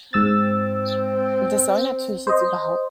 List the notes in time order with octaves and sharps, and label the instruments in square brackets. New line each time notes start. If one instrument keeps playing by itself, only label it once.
[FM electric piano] G#2 E6 A6 [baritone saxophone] C4
[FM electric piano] C5 D#5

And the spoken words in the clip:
Das soll natürlich jetzt überhaupt